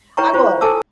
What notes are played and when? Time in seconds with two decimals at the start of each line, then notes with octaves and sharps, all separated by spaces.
0.17 E4 B4 C#5 G5 A#5 C#6
0.34 F4 C5
0.61 A4 G#5 A5 D6 E6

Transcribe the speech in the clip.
Agora,